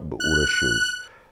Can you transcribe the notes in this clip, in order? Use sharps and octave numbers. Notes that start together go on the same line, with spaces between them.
F#6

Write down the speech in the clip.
uğraşıyoruz.